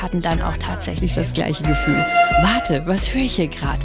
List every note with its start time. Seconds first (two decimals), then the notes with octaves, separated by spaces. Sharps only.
1.68 F5